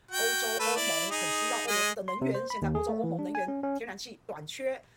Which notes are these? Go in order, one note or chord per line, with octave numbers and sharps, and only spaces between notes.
F#4 G5
A3 A4 B4
E4 D5
D#4 G#4
G#3 D#5 G#5
C6
C3
C5
B5
D#2
G#4
A3
E3
D4
G#5
C#4
C#4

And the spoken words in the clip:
欧洲欧盟很需要俄罗斯的能源。现在欧洲欧盟能源天然气短缺，